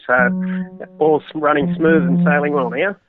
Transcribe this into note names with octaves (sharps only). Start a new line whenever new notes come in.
F#3
F3
F#3
F3